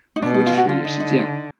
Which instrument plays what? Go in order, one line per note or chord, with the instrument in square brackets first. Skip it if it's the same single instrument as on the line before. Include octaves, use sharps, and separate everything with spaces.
[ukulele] D#4
[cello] B2 [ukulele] D4
[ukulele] D#4
F4
F#4
[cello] D3 [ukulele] F4
[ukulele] D#4
D#4